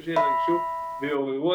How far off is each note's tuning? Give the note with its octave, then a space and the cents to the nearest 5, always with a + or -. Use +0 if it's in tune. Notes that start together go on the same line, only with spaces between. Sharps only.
E5 +0 B5 +0